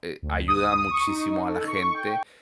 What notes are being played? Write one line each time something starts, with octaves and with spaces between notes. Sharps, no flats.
D2
D#6
C#6
D#4
A4
C#6
G5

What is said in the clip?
eh, ayuda muchísimo a la gente,